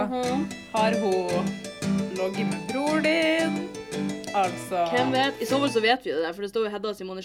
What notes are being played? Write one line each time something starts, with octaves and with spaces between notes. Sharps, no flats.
E2 E3 G3 E5
E5
E2 E3 G3 D5
D5
A4
E2 E3 G3 G4
E5
D5
E2 E3 G3 D5
A4
B4
E2 D3 G3 G5
A5
G5
E2 D3 G3 E5
A5
A5
E2 D3 G3 G5
B4
A4
E2 D3 G3 B4
E5
E5
B2 B3 E4 D5
B2 B3 E4 G4
B4
A4
B2 B3 E4 B4
A5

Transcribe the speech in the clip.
Mhm. Har hun ligget med bror din? Altså Hvem vet? I så fall så vet vi det, der, for det står jo Hedda og Simone